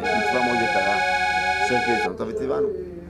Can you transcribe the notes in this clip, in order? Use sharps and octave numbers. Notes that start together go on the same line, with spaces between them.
F#5 G#5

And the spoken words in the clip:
מצווה מאוד יקרה, אשר קידישנו אותו וציוונו.